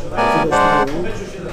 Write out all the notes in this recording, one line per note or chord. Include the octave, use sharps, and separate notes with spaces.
A3 B3 A#4 D5 G#5
G#3 D4 C5 D5 F#5